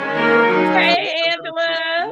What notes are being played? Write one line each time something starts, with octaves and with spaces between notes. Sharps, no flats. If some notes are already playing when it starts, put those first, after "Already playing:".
Already playing: D#3 G#3 C#4
A#3 A#4
F#3 C#4 D#4